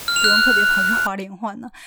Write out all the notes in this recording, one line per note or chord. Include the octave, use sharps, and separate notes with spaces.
F6
F7
F#6